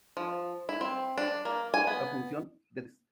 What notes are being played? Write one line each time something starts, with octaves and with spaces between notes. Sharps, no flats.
F3
E4
C4
D4
A#3
G#5
B3